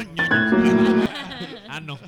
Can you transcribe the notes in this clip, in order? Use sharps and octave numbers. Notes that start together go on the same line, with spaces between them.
A6
A2 F#6 G#6
F#3 A#3
A2